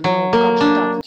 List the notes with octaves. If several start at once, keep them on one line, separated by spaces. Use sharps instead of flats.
F#3
A#3
D4